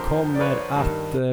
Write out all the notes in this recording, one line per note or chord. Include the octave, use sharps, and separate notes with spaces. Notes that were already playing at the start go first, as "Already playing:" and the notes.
Already playing: F2 D3 F3 A#4 C5
D5
B4 C#5
G2 D#3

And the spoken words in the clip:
kommer att eh,